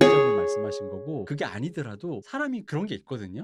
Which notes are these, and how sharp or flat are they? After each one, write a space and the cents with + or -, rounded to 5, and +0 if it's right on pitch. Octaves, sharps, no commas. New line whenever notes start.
G#4 +0 C#5 +0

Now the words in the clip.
지점을 말씀하신 거고, 그게 아니더라도 사람이 그런 게 있거든요.